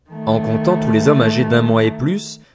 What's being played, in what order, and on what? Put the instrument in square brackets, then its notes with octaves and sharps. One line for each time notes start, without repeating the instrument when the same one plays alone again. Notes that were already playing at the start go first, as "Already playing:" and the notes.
[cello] D#3 A3